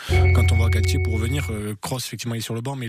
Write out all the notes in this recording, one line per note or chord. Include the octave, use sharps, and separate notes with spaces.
C2 F2 F#4 C#7